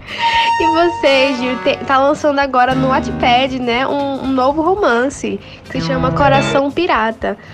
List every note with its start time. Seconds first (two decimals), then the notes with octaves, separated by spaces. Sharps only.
0.19 A#5
1.03 D4
1.36 F#3
2.71 D#2 B3 C4 D#4 B4 C#5
5.75 E3
5.96 E2 C#3
6.19 C#3 A3 D#4 G4 D5
6.34 G#3 C#4 E4 A#4 A5